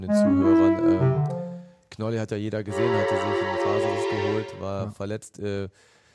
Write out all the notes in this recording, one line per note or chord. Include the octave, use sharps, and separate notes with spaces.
G#3
C#4
E4
E4
C3
D3
F3
F4 G4 A4 C#5 A#5 B5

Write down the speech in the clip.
den Zuhörern. Ähm, Knolli hat ja jeder gesehen, hatte sich einen Faserriss geholt, war Ja. verletzt, äh,